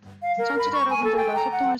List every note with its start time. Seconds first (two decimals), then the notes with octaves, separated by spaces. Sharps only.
0.22 F5
0.38 A#4
0.59 B5
0.73 C#6
0.90 G#5
1.04 A4
1.17 G5
1.36 A#5
1.52 F#5